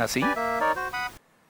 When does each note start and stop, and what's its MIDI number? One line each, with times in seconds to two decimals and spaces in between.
0.22 0.33 67
0.22 0.33 71
0.22 0.33 74
0.22 0.33 80
0.36 0.59 58
0.36 0.59 76
0.61 0.72 63
0.61 0.72 70
0.61 0.72 73
0.61 0.72 74
0.76 0.88 66
0.76 0.88 72
0.93 1.07 78
0.93 1.07 83
0.93 1.07 87